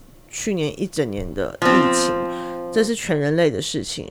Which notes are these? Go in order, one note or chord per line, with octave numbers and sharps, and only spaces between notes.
F3 C4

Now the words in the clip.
去年一整年的疫情，这是全人类的事情。